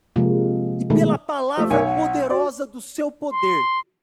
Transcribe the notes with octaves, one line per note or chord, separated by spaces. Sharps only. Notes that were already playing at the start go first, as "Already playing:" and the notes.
C3 F3 G#3 A#3
B2 D#3 G#3 A3
F3 A3
B1 A#4 C#5 G#5
F#5
F#4 D5
C6